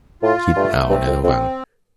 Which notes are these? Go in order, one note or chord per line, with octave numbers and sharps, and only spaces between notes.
A2 F4
G2 A3
G2 C4
F2
F2 C4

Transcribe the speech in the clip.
คิดเอานะทุกฝัง